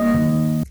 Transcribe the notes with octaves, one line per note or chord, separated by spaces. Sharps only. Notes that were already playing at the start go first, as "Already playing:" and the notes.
Already playing: A#3 D#5
D#3